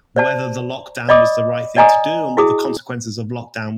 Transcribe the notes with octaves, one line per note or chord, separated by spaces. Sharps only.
C5 D5 A5
D5 D#5 B5 D6 D#6
D5 D#5 G#5 A#5 D#6
E4 F#4 G#4 D#6